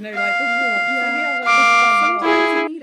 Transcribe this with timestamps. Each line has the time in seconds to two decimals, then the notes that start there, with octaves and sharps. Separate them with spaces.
0.15 F5
1.43 F5 D6
2.22 E4 G#4